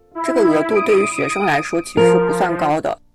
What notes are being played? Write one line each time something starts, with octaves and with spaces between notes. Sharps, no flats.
E4
D#6 D7
F3 A#4